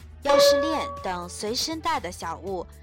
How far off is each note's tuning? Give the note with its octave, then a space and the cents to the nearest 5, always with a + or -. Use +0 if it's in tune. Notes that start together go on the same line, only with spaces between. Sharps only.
C#5 +35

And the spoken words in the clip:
钥匙链等随身带的小物，